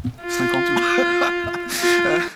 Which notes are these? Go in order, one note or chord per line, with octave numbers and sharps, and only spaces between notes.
F4
F4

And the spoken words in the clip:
5 ans. euh,